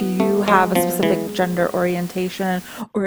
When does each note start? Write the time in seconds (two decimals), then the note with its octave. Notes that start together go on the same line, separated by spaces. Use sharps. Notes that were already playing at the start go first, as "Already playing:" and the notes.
Already playing: B3 E4
0.20 A3 B3
0.48 F#3 G#3
0.75 F3 B3
1.03 E3 G#3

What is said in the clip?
you have a specific gender orientation or